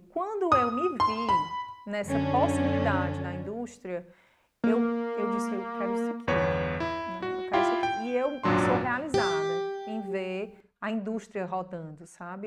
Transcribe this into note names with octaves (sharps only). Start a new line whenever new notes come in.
D#6
C6
B5
F#2 D3 C#4 D4
A#3
G1 E2 B4 C#5
E4
F#4
E4 F4 G4 F5 G5
G5
G#1 F#2 A#2 F#3 D4 C6
G4